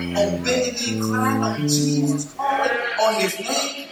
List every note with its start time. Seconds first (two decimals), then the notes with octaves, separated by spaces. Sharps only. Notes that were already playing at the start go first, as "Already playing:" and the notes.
Already playing: F2
0.87 A2
1.58 D3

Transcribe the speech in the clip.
on bending knee crying on Jesus, calling on his name.